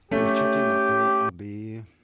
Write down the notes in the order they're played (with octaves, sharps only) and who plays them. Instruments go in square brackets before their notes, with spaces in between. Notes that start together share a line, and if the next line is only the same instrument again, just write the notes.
[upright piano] A3 C#4 [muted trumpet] G4